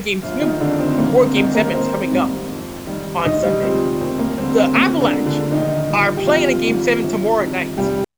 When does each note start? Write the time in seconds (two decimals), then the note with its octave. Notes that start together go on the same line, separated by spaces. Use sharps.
0.23 G1 F3 F4
0.42 D#3 D#4
0.60 F2 D3 D4
0.79 C4
0.98 G#1 A#3
1.17 C4
1.36 G#2 D#3 D#4
1.55 A#3 A#4
1.74 G#1 C4 C5
2.11 G#2 D#3 G3
2.50 F2
2.87 D#3 G3
3.25 D2 D#4 D#5
3.44 G3 G4
3.63 C3 F3 G#3 C4
4.01 D#2 C4
4.19 A#3
4.38 D3 G3 C4
4.57 C4
4.75 F2 A#3
5.00 D3 D4
5.13 D3 F3 G#3
5.26 D3 D4
5.51 A#1 D#3 D#4
5.89 A#2 G3
6.17 G4
6.27 G#1 F3 F4
6.64 G#2 D#3 G3
7.02 G1
7.40 F2 D#3 G3
7.77 F1 G3 G4